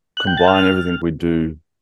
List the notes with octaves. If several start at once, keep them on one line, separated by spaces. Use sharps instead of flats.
F#6
G5
A6
F6